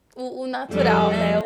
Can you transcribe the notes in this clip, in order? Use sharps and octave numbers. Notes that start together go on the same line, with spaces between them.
F2 G3 A4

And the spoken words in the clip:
O, o natural, é, né? O